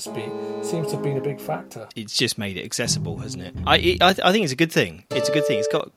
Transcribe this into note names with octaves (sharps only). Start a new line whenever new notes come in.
A2 G#3
G#1
C2
G#1 A#2 D#3 G3
C3
A1 E2 C3 F#3
A4 D5 A5